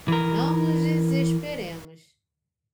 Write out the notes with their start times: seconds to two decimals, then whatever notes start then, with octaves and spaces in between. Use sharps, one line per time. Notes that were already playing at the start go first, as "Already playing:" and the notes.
0.08 E3 A#4